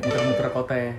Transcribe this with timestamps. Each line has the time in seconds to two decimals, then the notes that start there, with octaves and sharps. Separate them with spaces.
0.03 D5
0.11 A4
0.18 D5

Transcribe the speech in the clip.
Muter-muter kota ya.